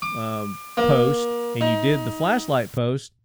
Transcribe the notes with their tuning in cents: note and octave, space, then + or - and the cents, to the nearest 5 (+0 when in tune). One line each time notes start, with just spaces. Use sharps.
D6 +30
A#3 +30
D#4 +25